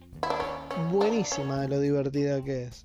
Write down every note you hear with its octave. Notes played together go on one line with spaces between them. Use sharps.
E4
D4
C#4
C#4
D4
C#4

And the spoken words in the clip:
buenísima de lo divertida que es.